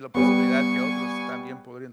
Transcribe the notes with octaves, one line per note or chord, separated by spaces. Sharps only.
G3 B3 G#5 C#6